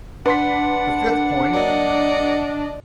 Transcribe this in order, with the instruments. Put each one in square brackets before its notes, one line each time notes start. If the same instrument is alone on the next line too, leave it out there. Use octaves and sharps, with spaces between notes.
[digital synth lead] D4 [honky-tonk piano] B4 C6 B6 [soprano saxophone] F#5
[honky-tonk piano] F#3 A#3 F#4 [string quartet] D5 D#5